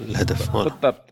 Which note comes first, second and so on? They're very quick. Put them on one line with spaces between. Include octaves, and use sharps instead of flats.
A2 C3 F2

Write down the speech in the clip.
الهدف. بالضبط.